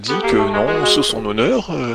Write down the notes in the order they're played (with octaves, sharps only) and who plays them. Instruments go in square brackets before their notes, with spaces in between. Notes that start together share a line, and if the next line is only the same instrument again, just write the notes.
[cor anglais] B3 [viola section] G4 A4
[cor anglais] A#3
A3
G#3
[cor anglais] G#3 [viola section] F#4 G#4
[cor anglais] G#3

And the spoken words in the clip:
dit que non, sur son honneur, euh,